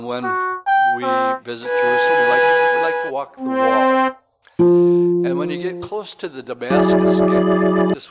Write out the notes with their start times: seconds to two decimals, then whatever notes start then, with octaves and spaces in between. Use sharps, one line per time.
0.23 F#4
0.67 G5
1.03 C4
1.66 B4 G#5
3.39 C4
4.59 F3
6.70 F#3 E4 G#4 D5